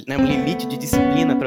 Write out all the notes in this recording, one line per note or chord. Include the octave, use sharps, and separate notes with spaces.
C4
A3 B3
B3 C#4